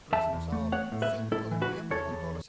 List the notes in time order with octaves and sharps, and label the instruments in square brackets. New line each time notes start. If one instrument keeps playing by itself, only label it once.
[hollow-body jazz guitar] E2 E5 A5
E2
A3
B3 C#5 F#5
A2
B4 E5
A2
A2 E4 A4
E3
F#4 B4
E3
E2 A4 C#5
E2